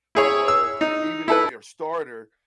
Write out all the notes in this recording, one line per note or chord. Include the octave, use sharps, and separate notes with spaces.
E4 G#4 C#5
E6
D#4
E4 A4 B4